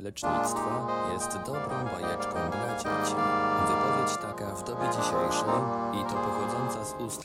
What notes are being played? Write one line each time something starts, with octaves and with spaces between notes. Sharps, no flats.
A#2 G#3 D4 F4
D#4 G4
C5 D#5
D#5 G5
G#2 G3 A#3 D5 F5
D#5 G5
F5 G#5
D#5 G5
D5 F5
D#5 G5
F5 G#5
G5
F5 G#5
G#2 D#3 G3 A#3 D#5 G5
D5 F5
A#2 F3 G#3
F4 G#4
D4
C4
D4
A#2 G3 A#3 C4 D#4
C5
A#4
G#4 C5
D2 C3 D#3 G#3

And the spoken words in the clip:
lecznictwa, jest dobrą bajeczką dla dzieci. Wypowiedź taka w dobie dzisiejszej, i to pochodząca z ust